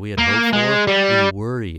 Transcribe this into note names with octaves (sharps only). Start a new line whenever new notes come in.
A#3
G#3
G3